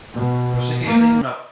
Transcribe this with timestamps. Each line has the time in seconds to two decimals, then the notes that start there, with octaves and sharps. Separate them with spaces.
0.15 B2
0.87 A#3